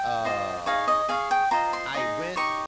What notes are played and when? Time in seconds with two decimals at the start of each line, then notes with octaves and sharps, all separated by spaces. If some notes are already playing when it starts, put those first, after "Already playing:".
Already playing: G5
0.25 F4 C5 D#5
0.66 D#4 G#4 C#5 F5
0.88 D#5
1.09 G#4 C#5 F5
1.31 G5
1.51 F4 C5 D#5 A#5
1.73 C6
1.94 D#4 G#4 D#5
2.36 D#4 G4 C#5 C#6